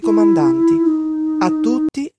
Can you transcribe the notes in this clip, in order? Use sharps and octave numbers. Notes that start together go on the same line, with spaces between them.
E4
D#4